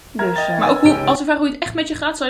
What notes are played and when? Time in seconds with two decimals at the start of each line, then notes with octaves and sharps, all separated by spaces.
0.19 A#4 E5 A#5 F6 G#6
0.36 D#5 G5 A6
0.62 B3 G#5 E6
0.84 C#2 G#2 C#4 G4 D7 G7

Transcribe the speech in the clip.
Dus eh, Maar ook hoe, als ik vraag hoe het echt met je gaat, zou